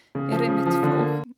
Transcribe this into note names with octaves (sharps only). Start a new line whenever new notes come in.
C#3
F3
C#3
F3
D3
A#3